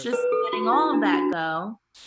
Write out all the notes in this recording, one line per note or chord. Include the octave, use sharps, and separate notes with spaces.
B4
A4
F#4
E4
D4
F#4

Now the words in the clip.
just letting all of that go